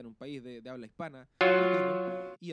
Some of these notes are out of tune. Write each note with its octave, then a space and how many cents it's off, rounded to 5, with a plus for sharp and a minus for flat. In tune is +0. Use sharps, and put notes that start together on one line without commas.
F#3 +0 F4 +5 C#5 +5